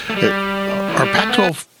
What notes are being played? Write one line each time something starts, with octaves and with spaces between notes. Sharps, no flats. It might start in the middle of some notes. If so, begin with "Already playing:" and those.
A3
G3
E3
G3
A3
B3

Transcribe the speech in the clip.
Uh, are Pac-12